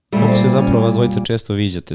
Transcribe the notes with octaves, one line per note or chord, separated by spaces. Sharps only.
A#2 G3 A3
C4
C#4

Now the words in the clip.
Koliko se zapravo vas dvojica često viđate?